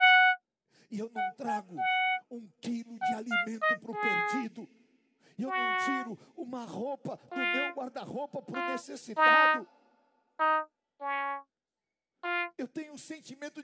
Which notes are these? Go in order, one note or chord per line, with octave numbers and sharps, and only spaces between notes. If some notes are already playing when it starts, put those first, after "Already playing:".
Already playing: F#5
F#5
G#5
F#5
F#5
F5
D#5
G#4
F#4
F4
F4
D#4
D#4
C#4
F4